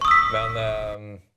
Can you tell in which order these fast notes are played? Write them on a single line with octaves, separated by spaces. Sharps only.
C#6 D#6 E6 B6